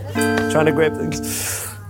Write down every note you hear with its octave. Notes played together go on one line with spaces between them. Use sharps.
A#3 D4 A4 G6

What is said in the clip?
trying to grab things.